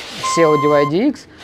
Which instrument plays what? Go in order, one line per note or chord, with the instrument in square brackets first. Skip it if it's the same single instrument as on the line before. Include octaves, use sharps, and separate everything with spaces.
[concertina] C6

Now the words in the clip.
SEO DivideX,